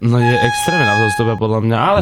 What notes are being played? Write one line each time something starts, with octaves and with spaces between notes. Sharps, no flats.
G#5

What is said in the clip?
No je extrémne na vzostupe podľa mňa, ale...